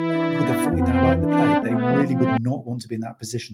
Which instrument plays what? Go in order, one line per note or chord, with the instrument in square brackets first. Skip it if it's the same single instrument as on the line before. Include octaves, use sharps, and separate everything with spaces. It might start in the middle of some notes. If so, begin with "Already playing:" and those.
Already playing: [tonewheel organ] E3 [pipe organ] E4
[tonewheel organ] D4
B3
[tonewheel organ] F2 [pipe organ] C4
[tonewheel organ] E3
[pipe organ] D4
[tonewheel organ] C4
[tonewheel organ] A3 [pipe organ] B3
[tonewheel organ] F3
[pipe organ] C4
[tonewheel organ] A3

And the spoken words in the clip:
would avoid that like the plague. They really would not want to be in that position.